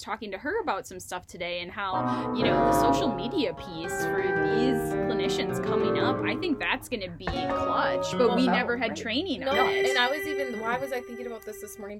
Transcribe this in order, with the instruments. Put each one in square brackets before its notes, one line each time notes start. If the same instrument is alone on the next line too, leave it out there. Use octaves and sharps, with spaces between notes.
[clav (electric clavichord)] B2 C4 D#4
B3 A4
[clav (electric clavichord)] G#1 A#3 D4 [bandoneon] C#3
[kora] C#4
G4
E3
G4
D#3
A#3
G3
F#3
C3
A3
A#2
G#2
[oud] C#4 F#4
[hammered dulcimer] C#5 D#5 A#5
[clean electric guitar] F#3
[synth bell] G4 B6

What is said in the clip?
talking to her about some stuff today and how, you know, the social media piece for these clinicians coming up, I think that's going to be clutch. But Well, we oh, never had right. training No, on it. and I was even why Mm. was I thinking about this this morning?